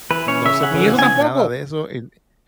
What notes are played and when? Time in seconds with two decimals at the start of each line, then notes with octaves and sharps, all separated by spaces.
0.11 E3 B4
0.28 C#4 C#5
0.45 C#3 E5
0.63 C#4 F#5
0.81 E3
0.98 C#4 G#5